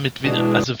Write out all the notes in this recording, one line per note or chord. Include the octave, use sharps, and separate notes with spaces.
B2 E3 G#3 D4 G#4